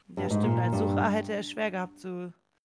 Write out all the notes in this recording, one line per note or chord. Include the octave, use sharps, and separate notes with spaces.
G2
G#2
A#2
G2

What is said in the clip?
ja, stimmt, als Sucher hätte er schwer gehabt, so